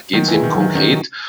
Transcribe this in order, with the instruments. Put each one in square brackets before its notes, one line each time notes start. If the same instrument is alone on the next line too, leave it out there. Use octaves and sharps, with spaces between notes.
[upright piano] D#3 [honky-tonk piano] F#3
[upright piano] E3
[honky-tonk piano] G#4
[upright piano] D#3
[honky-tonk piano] F#3
[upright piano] D#3
[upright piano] D#3 [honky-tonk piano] C#4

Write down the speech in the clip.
geht es eben konkret